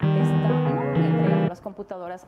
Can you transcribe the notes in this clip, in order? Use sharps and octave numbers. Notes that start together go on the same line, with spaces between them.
D#3 G3
E2
E2
B3
C#3
C#3
D#3 E3
A#3
G3